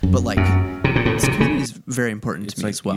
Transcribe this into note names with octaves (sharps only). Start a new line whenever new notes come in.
F#2
F#2
C3
A#2
A2
C3
C#3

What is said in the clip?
but like this community is very important It's to me like as well.